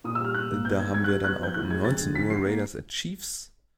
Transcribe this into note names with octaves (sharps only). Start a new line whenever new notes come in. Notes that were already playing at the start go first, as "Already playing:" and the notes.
A#2 D#6
E6
G3 F6
A#2 F#6
A#3
B3 G6
D#3 G#6
G#2 G#6
F#6
G3
B3 F#6
F3 G6
A2 F#6
G#3 G#6
F2 A6
D3
F2 B6
F#3 C7
A#3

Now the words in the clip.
Da haben wir dann auch um 19 Uhr Raiders at Chiefs